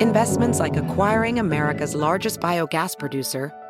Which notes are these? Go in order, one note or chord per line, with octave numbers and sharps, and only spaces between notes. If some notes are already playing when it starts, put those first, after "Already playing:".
Already playing: G#2 D#3 G3 B3
F#1 F#2 D3 F#3
F1 E2 C3
A#1 A#2 F#3
A2 E3 G#3 C#4 F4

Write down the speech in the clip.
Investments like acquiring America's largest biogas producer,